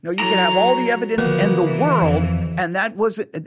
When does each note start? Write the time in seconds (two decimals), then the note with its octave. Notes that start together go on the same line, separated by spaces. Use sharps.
0.20 F#3 E4 A4 A#5
1.18 D3 D#3 F3 A#3 B3 F#4
1.64 E3
2.02 F2